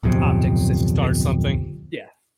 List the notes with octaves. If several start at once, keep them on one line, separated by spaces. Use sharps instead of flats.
D1 B1 F2 C3